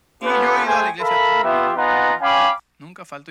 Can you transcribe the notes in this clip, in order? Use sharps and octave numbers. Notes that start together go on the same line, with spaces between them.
B3 C#4 F4 G4 A4 B4
A3 G#4 C5 G5 G#5
A4 A#4 E5 F5 B5
B3 F4 G4 E5
B3 D#4 F4 F#5 G#5 A#5
C#4 F5 G5 G#5 B5 D6